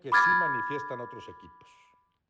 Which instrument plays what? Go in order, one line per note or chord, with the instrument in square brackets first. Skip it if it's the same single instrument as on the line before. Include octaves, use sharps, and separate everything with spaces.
[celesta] B5 D6 F6 G#6 A6